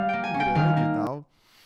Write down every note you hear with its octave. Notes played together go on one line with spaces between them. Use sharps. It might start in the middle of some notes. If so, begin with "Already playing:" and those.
Already playing: G3 F5
A#3 G5
G#5
C#4
G5
D#3 F5
A#3